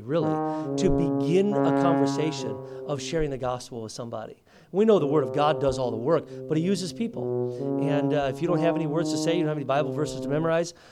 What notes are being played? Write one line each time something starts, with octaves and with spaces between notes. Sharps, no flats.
D#3
C#3
C#3
C3
C3
C3
B2
C#3
D#3
D#3
C3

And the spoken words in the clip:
really, to begin a conversation of sharing the gospel with somebody. We know the Word of God does all the work, but He uses people. And uh, if you don't have any words to say, you don't have any Bible verses to memorize,